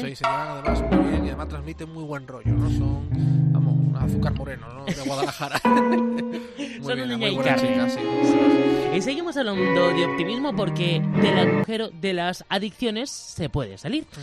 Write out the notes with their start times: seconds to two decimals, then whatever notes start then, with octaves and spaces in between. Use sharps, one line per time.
0.24 E5 A#5 C#6
0.65 A#1 E4 C7
0.92 F#3 C#4 D#4
1.14 D2
2.45 F1 A#1 A#2 D4
3.12 C3 D#3
4.01 C2 G2 D3 A3
5.65 A#3 B4 B5
7.34 B3 C4
7.99 C3 C#4 D4 E4 G#4
8.47 F#4
9.54 C#3 F#4 B4
10.47 D#3 G3
11.12 A#2 D3 F3 G3 D#4 A4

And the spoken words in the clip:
Sí, se llevan además muy bien y además transmiten muy buen rollo, ¿no? Son Vamos, azúcar moreno, ¿no? De Guadalajara. muy Son bien, muy buenas chicas, sí, muy buenas. Y seguimos hablando de optimismo porque del agujero de las adicciones se puede salir.